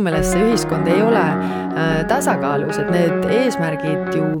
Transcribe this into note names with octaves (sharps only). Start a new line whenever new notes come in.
F#3
F4
D#3
F#2
D#3
F#2
F#2
F#2
F#2
G#3
F#2
C#3
G#3
G#3
F#3
F#3
C#4
C#4
C#4
F#3
F#3